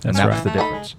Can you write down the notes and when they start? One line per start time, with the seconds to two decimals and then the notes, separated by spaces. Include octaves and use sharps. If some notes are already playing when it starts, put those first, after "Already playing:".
0.15 C#4
0.31 E3
0.46 A3
0.58 D#4 A4 B5
0.73 G#3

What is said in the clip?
That's and that's right. the difference.